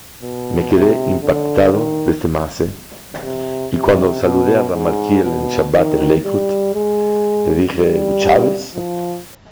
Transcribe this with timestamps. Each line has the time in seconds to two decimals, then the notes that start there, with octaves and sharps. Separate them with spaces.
0.22 B2
0.72 C3
1.22 D3
1.72 D#3
3.23 C3
3.74 C3
4.23 B2
4.74 G#2
5.23 B2
5.74 D#3
6.25 G3
6.74 G#3
7.74 G3
8.75 F3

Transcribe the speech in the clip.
me quedé impactado de este mase y cuando saludé a Ramalkiel en Shabbat en Leikut, le dije, Chávez,